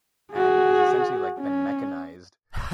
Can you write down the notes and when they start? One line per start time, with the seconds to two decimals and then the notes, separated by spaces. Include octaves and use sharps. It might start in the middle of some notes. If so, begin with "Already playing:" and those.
0.33 F#4 G#4
1.40 C#4